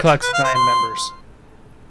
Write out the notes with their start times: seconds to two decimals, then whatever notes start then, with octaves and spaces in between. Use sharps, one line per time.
0.23 B4
0.34 F5
0.44 C5
0.55 C6